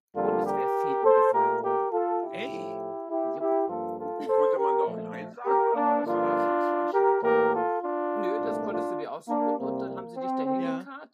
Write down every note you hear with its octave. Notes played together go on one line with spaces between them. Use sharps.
F2 D3 G3 A#3 F4 A4
G4 A#4
A4 C5
A#2 A3 G4 A#4
G4 A#4
F4 A4
E4 G4
A2 F3 A3
E4 G4
E4 G4
G2 F3 A#3 F4 A4
F4 A4
A4 C5
G4 A#4
A#2 F3 A3
G4 A#4
A#3 D4
G2 D3 F3 A#3 D4 F4
G4 A#4
A2 E3 A#3 G4 A#4
F4 A4
D4 F4
C2 A#2 A3
D4 F4
A#3 D4
C2 C3 G3 A#3 C4
A#3
C4
C4